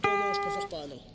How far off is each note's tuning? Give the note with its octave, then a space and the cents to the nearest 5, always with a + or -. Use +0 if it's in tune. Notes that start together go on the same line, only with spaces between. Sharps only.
G4 +40